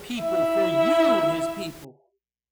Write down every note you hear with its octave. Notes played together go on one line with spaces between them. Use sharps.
E4 E5